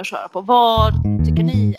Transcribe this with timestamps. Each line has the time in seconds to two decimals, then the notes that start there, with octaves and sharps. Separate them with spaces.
0.77 D#1
0.92 E1
1.05 G#2
1.19 D#2
1.37 E3
1.54 G#2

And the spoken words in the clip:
att köra på. Vad tycker ni